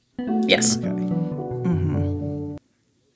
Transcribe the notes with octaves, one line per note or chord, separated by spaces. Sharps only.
B3
A3 F#4
B2 A3
F#3 D4
E3 B3
D3
F#4
B2
B2
F#2
F#2 D3
D3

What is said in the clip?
Yes. Okay. Mm-hmm.